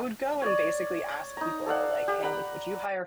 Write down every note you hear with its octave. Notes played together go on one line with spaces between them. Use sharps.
C#5 D5
D#4 A#5
A4 D5 F5 F#5
G4
F#5 A#5 B5